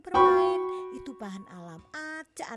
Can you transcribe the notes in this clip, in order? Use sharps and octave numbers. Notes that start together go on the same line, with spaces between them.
F#4 G5 B5 C#6